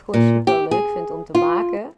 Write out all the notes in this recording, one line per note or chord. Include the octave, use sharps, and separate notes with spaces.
A#2
G4
G#4
F4